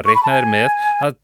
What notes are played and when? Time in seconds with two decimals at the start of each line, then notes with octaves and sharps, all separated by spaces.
0.06 C#6
0.15 B5
0.23 A5
0.30 G#5